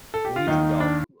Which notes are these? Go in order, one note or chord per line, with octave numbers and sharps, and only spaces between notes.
A4
G4
F4
D#2 D#3 D#4
D4